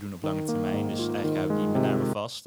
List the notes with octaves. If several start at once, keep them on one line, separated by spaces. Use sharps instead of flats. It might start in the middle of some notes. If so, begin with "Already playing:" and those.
D#3
A#3
G#2
F4
D#3
G#3
C3